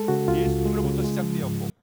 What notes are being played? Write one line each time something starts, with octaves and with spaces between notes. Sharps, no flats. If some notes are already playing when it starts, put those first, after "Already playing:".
Already playing: G#3 A4
C#3 F#4
C#2 F4
C#2
G#3
C#3
G#3
F3
G#2